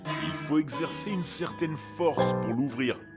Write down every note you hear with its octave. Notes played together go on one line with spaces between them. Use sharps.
D3 D#4 E4
C#4 B4
B3
B1 G4 C5 G5